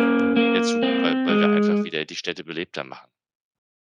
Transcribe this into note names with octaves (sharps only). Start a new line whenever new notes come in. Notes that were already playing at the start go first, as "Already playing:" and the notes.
Already playing: A#3 C#4
A#3
C4
G#3